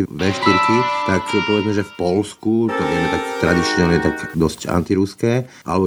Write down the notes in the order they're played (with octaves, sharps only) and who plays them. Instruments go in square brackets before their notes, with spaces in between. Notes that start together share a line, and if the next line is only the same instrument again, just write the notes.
[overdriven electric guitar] F#3 C4
[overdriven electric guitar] D4 [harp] B5 E6
[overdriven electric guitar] A#4
[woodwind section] C4 C#4 A4 [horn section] G4 A#4
[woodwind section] G#3 D#4 F#4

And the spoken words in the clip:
V4, tak povedzme, že v Polsku, to vieme tak tradične, on je tak dosť antiruské, alebo